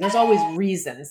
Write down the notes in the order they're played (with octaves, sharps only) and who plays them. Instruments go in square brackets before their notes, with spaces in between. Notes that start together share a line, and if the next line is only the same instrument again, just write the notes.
[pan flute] B5
D#5
E5
G#5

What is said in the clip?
There's always reasons.